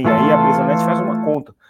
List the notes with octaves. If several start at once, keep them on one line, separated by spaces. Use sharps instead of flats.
E3 A3 F4 A4 A5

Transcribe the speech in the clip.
E aí a Brisanet faz uma conta.